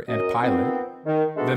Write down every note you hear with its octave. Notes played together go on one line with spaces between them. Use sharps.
F#2 D#5
D#3 F3 B3 C4
D#3
G#3 A3 B3 D4 F#4 A4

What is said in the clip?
and pilot the